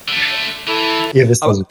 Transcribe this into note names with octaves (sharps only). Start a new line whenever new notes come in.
D3 A3
E3 E4 A4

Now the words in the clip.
Ihr wisst aber, also.